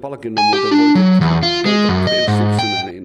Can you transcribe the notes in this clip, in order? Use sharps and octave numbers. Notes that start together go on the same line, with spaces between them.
G#5
G4
D4
F#3
E2
F4
G#3
F#2
D#5
G#2
G5